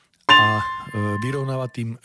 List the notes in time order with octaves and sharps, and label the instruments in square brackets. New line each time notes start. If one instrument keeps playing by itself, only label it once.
[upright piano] C6 A6 F7